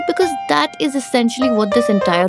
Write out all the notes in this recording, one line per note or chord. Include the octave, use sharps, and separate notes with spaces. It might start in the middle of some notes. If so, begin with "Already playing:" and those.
Already playing: F5
G5
D#5
D5
C5